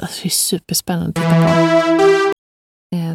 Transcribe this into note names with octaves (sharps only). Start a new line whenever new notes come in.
E3
E4
G4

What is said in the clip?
Alltså, det är superspännande att titta på. Eh,